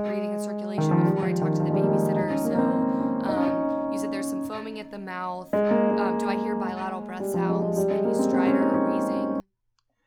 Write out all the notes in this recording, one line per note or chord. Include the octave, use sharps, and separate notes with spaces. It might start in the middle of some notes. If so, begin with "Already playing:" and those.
Already playing: G#3
D#3
F3
G3
F3
D#3
F3
G#3
G3
A#3
G#3
D#4
C#4
A#3
A#3
C4
C4
C#4
D#4
C#4
D#4
G#3
A#3
G#3
G3
F3
G#3
G#3
G3
G#3
A#3
C4
C4
C#4
D#4
C#4